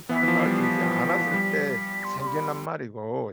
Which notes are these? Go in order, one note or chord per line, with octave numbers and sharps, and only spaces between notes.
B3
B6
E3
F3
C7
G3
C7
B6
F3
E3
F3
F3
G3
C6
C6
B5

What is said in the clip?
발달되지 않았을 때 생겨난 말이고